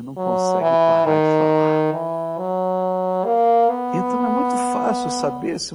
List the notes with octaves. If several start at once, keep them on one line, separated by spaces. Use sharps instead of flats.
F#3
E3
D#3
E3
F#3
A#3
B3